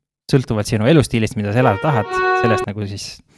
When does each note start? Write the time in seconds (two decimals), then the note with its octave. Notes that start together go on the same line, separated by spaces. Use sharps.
1.57 A#4
2.06 F#4